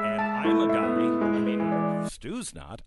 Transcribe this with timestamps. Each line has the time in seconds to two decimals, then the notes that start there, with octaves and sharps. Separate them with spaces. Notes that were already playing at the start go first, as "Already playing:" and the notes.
Already playing: G#3 E5
0.19 A5
0.44 A3 E4
0.69 E5
0.83 B3
0.96 E4
1.21 G#3 E4
1.46 B4
1.60 E3
1.72 D5